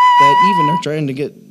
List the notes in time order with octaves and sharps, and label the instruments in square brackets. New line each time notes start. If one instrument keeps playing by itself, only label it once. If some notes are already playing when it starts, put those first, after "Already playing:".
Already playing: [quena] B5